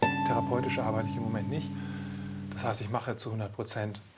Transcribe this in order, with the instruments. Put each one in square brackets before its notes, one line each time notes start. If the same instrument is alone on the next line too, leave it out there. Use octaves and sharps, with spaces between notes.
[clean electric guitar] G2 C#3 [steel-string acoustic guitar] A5